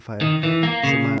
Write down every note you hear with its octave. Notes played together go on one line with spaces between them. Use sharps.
D#3
E3
A#3
C#3